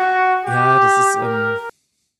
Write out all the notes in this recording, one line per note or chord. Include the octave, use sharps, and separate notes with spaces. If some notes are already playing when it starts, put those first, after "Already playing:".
Already playing: F#4
G4
A#4